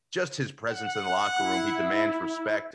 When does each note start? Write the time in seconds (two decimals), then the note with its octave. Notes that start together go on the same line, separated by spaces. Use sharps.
0.72 F#5
1.41 E4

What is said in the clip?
Just his presence in the locker room, he demands respect.